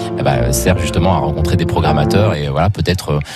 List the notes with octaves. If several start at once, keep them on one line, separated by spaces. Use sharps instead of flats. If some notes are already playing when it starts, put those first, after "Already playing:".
Already playing: A2 F3 F5
F3
A#2 D5
F3
A2 C5
F3
F3
F3
F3
A2 G5
F3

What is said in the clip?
eh ben, sert justement à rencontrer des programmes et voilà peut-être euh,